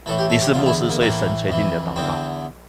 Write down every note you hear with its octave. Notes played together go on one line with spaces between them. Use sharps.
A2 E3 A4
G4
A4
G4
E2 D3 F4
E4
A#3
A2 E3 A#3
F2 E3
E2 D3 C4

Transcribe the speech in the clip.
你是牧师，所以神垂听你的祷告？”